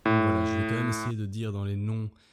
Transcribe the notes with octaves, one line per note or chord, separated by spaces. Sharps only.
A2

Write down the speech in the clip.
Donc voilà, je vais quand même essayer de dire dans les noms